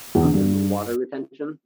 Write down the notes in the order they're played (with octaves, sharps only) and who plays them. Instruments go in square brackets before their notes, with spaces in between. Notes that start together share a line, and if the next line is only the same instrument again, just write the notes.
[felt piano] E2
D3
G2